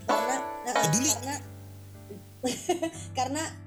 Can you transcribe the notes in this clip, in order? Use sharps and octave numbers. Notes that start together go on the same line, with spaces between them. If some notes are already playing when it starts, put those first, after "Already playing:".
D4 E4 A4 B4 C#5
C#4 B4 C#5 D#5